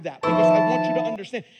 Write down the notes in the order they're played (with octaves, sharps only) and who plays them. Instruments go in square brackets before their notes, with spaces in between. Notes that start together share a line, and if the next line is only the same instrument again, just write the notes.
[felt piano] D#3 F3 [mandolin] E4 [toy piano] B4 C#6 E6 [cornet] A5